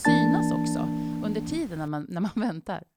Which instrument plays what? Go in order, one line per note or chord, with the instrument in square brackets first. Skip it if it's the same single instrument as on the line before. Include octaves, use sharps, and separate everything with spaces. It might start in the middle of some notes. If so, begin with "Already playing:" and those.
[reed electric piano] E3 A#3 D4 A5 A6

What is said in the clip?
synas också under tiden när man, när man väntar.